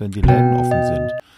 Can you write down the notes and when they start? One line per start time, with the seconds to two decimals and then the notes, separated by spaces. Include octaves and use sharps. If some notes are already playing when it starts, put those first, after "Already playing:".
0.23 C3
0.28 B2 G5
0.71 D#5